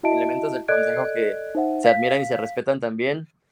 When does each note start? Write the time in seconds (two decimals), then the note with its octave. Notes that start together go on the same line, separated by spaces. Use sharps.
0.03 E4 F#4 D#5 E5 A5 D7
0.68 A4 D5 D#5 F#6 G#6 D7
1.55 D#4 C5 E5 F#5
1.84 F5 B6